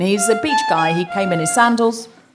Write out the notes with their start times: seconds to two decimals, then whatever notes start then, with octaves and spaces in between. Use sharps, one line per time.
0.17 F5
0.47 A5
0.77 G#5
1.09 F5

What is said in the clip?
He's a beach guy. He came in his sandals,